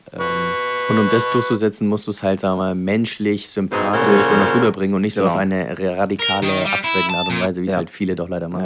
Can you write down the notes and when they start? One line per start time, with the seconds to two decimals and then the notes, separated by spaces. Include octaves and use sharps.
0.20 B4 C#6
3.72 G#2 B2 C4 D#4
3.93 A#2 C#3 F#4 A4 A#4 C5
6.19 A#4
6.42 D#3
6.65 G3
6.84 E4
7.10 A5
7.30 A#2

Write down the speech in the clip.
Ähm Und um das durchzusetzen, musst du es halt, sagen wir mal, menschlich, sympathisch und auch Richtig, rüberbringen und nicht so auf genau. eine ra radikale, abschreckende Art und Weise, wie es Ja, halt viele doch leider machen.